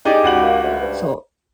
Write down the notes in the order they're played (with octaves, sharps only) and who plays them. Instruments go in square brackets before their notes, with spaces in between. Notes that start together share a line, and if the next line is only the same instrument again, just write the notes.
[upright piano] D#4 G#4 D5 [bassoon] G4
[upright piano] C#2 F#4 F#7
[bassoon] A#3
D2
G2